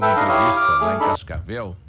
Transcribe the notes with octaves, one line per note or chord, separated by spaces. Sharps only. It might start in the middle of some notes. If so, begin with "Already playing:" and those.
A4 B4 E5 G5
D4 D#4 B4 D#5 F5
E4 G4 C#5 F5 D#6
D6 F6
A3 G#4
D4 D#4 A4 B5